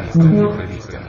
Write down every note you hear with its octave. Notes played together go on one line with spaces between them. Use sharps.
E3
D#3
G#3